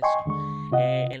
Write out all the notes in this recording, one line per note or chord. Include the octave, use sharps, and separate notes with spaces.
D#5 G5 G#5 C6 C#6
D#2 D3 G#3 C#6
C3 F4 D#5 F#5